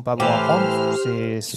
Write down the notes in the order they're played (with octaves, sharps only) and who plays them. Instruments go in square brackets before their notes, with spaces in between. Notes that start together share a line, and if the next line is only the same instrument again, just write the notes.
[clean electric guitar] A2 E3 [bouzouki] G4 [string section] C5 F6